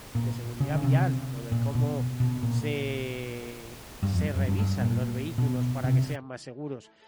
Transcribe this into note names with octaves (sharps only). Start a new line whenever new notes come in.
A#2
C#3
C#3
C3
A#2
B2
B2
A#2
G2
F2
F#2
G2
G2
A#2
B2
C3